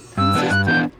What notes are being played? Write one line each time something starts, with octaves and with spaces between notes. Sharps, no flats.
G2 E6
E3 B3 D4
G2 F#6
E3 B3 D4 G6